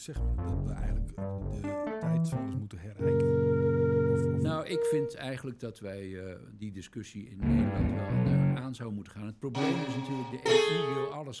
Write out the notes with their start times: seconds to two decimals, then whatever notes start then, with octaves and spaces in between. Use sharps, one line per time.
0.16 A#1
0.38 F2
0.51 F#1
0.78 D#1
1.18 G2
1.41 G1
1.64 D4
1.87 A3
2.02 E3
2.32 C3
2.99 F#2 A#2 C#3 A#4
4.69 A#4
7.42 C#2 A#3
7.59 G2
7.77 G#1 D#2 G#2 B3
7.91 G2
8.10 B2 F#3
8.25 F#1 C#3 F#3
9.55 C3
10.46 A3 G#4 A4